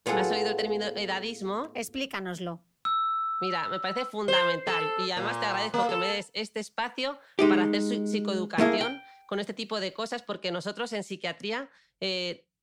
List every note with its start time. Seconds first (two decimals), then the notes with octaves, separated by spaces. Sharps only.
0.06 A2 B3 F4 G#4 A4 F#5
2.85 E6
4.28 C5
4.67 A4
5.17 A#2
5.74 A#3
5.89 A4
7.39 G#3 D#4 G4
8.58 A3 A#3 E4 G#4
8.81 G5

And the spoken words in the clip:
¿Has mm. oído el término edadismo? Explícanoslo. Mira, me parece fundamental y además te agradezco que me des este espacio para hacer psicoeducación con este tipo de cosas porque nosotros en psiquiatría eh,